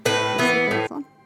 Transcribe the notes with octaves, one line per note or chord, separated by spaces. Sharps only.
A2 B4
E3 B3
A2